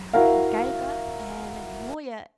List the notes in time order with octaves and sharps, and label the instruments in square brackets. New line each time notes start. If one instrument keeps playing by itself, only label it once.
[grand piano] E4 F#4 A#4 F5